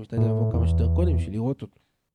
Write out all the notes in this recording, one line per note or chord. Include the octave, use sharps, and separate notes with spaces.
A2
E2